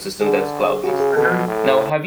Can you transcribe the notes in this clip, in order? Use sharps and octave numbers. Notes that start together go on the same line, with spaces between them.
D3 G#4
C#3 F#4
G#4
B2 A4
A2